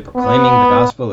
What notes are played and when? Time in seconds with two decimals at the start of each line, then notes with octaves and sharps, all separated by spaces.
0.15 B3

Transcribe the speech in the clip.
proclaiming the gospel